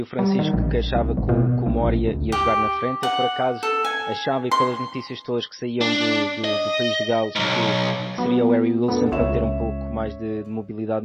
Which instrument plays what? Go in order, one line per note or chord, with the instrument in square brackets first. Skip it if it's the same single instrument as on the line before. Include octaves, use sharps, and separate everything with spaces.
[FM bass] G3
D#3
A#1
C2
G#1
B2
B1
A#1
D2
[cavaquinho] G4
F#5
A4
G#5
C6
[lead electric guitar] D4
D#5
B1 G#2
[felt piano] F#3 [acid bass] B3
[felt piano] F1 D4 A4 [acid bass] B3
[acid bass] C#2 [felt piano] C#5 E5 E7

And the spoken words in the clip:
o Francisco que achava que o, que o ia, jogar na frente. Eu por acaso achava e pelas notícias todas que saíam do, do, do país de Gales que, que seria o Harry Wilson para ter um pouco mais de, de, mobilidade